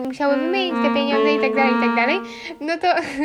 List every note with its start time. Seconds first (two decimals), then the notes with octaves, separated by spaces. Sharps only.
0.27 C4
0.69 A#3
1.11 A3
1.54 A#3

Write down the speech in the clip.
musiały wymienić te pieniądze i tak dalej, i tak dalej, no to